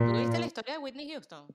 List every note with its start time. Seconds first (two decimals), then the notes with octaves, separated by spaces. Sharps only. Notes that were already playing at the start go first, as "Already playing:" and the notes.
Already playing: A#2